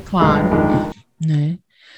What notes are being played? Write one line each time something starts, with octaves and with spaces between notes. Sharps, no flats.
G1 G2 D3 G#3
G1 F2 D#3 G#3 D4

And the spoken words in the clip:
claro. Né?